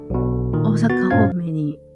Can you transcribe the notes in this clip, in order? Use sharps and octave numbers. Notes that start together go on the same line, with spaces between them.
B1 B2
A#2 D#3
B3 F#4 A6
G2 A#2 C#4 C5 F5 G#6